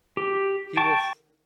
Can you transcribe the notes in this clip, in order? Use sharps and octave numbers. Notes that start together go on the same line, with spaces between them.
G4
G5 A5 C#6